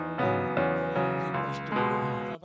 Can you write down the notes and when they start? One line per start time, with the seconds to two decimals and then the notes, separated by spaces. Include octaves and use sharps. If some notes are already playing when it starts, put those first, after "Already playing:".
Already playing: E2 D#4
0.18 C#3 F#3 B3
0.57 E2 C#4
0.95 C#3 F#3
1.34 C#2
1.72 B2 G#3